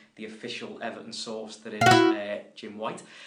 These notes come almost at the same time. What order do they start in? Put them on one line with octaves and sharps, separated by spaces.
F5 F#4 E4